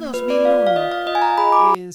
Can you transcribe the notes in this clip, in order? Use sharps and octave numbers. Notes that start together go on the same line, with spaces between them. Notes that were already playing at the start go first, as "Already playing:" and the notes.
Already playing: A#3
F4 B4
D5
F4 F5
F5
F4 D#5
F5
F4 D#5
G#5
A#5
G#4 B5
D6